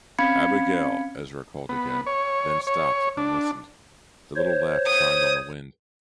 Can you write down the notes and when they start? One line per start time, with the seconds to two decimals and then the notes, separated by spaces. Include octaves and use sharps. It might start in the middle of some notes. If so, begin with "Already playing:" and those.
0.19 C4 C#4 F5 B5 G#6 C#7
1.69 B3
2.06 C#5
2.67 C#5
3.17 D4
4.36 C5 C#5
4.86 D#6